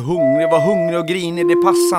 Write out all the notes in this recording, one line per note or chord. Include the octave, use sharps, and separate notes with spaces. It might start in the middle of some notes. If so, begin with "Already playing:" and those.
E5
F4